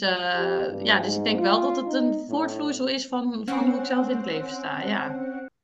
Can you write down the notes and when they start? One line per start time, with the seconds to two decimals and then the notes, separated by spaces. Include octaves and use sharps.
0.35 G4
0.69 G2
1.00 G#2
1.38 F4
1.87 D#4
2.30 A2
3.48 C4 C#4 F#5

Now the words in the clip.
Uh, ja, dus ik denk wel dat het een voortvloeisel is van, van hoe ik zelf in het leven sta. Ja.